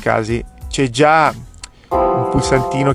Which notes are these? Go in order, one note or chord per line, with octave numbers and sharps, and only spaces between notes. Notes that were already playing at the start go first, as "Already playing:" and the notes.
F3 G3 B3 E4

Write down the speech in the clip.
casi, c'è già un pulsantino,